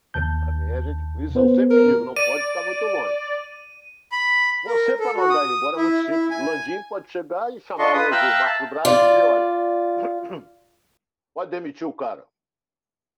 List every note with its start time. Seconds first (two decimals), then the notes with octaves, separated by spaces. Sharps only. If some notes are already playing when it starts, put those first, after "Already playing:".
0.14 D#2 A5 G6
1.35 B3 B4 C5
1.71 A#4
2.16 D5 D#7
4.12 B5
4.67 A#4
5.00 A4
5.16 F#4
5.30 D#6
5.77 E4
6.10 E4
6.31 G#5
7.78 D4 F4 A4 D#5 C6 C#6
7.94 F4 B4 D#6
8.11 E5 F5 G5 A#5 E6 F#6
8.46 A5
8.85 F4 D5